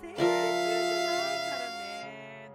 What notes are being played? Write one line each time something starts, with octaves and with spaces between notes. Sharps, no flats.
F3 F4 A#4 D5 E5 F5